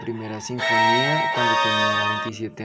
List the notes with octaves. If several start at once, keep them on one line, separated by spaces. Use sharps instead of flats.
E5 G5 A#5 A#6 C#7
C#5 D#5 A#5 D#6 G6 A6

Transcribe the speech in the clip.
primera sinfonía cuando tenía 27